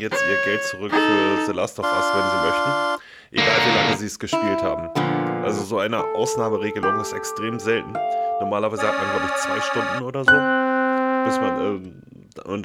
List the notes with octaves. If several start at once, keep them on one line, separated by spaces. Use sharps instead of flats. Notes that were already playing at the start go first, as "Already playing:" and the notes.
C#5
D#4 A4
D4 F4 C6
D3 A#3
E4
A#2 D3 F3 B3
A4
G4
F5
C#4 C#5 D5 D#6
C4 F#6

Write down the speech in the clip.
jetzt ihr Geld zurück für The Last of Us, wenn sie möchten. Egal wie lange sie es gespielt haben. Also so eine Ausnahmeregelung ist extrem selten. Normalerweise hat man, glaube ich, zwei Stunden oder so. Bis man, ähm, und